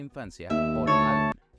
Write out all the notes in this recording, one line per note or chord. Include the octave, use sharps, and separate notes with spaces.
D#2 E5
D2 C#5 A5